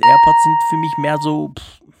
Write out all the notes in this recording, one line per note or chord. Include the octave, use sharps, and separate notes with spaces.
A#5